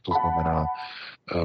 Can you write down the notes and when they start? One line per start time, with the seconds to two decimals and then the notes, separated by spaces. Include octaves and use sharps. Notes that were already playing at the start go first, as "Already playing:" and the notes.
0.11 F#5 A5 B5